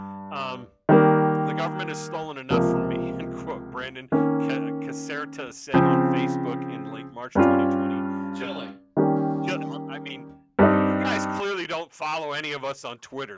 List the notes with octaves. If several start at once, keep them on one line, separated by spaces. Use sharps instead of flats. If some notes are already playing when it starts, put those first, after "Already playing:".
Already playing: G2
D#3 G3 A#3
C#2 C3 F3 A#3
D#3 A#3 C#4
C#3 F3 C4
G2 G3 C#4 F4
D#3 G3 A#3 C#4 G4
G2 G3 C4 D#4